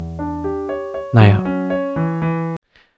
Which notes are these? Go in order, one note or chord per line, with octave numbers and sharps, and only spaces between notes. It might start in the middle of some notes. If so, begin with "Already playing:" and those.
Already playing: E2
D4
G4
C#5
C#5
F#3
C#4
C#5
E3
E3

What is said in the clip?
Naja.